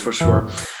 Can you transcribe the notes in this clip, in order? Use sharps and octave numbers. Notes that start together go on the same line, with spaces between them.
F#2 A#2 E3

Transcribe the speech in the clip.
for sure.